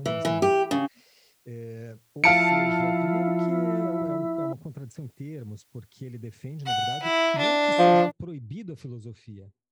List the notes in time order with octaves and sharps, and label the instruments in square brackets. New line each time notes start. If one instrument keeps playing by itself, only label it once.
[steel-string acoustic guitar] E3
E3
G4
C#3
[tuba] F3 [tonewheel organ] E4 [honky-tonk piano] F5 A5 D7 [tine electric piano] C#7
[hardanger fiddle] F#5
E4
D4
[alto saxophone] F3